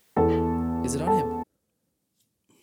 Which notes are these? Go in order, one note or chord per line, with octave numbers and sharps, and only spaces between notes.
E2 E3 A4 A5
A4 A5